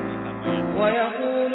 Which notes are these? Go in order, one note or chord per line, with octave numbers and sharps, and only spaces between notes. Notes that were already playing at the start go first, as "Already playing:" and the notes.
Already playing: A1 A2 G3 C4
A#1 A#2 F3 C4 E4